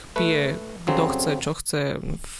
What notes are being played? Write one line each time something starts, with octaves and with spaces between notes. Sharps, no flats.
A3 B4
F2 C#3 F#3 G3 C4